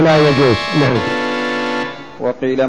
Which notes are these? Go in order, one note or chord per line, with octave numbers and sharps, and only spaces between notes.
D5 E5 G#5 A#5 C6 C#6
D3 B3 C#4 F4 A4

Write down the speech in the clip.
لا يجوز. نعم. وقيل